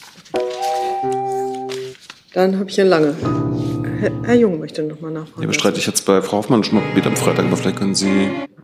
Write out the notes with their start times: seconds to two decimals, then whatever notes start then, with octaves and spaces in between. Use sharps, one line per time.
0.34 F#4 B4 D#5
0.59 G5
1.03 C3
3.22 D#1 C2 E3 D4 E4 D#6
6.72 B2 D3 C4 G#4 A#4
8.00 C#4 D4 F4